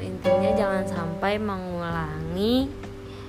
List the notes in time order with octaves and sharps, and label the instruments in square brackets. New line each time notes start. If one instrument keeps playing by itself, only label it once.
[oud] G3 C#5 D5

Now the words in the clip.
intinya jangan sampai mengulangi